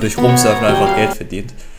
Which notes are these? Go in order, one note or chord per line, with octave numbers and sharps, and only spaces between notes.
A#5
B3
C#5
A#5
G3
F5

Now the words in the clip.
durch Rumsurfen einfach Geld verdient.